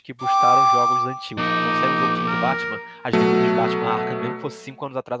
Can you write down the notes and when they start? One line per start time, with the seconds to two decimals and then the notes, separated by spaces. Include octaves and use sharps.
0.24 G5 D6
1.37 F3 A#3 D#4 D6
2.27 A#4
3.13 B2 F#3 A3